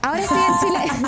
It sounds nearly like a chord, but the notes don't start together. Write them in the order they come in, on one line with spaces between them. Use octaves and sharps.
F5 C6 A5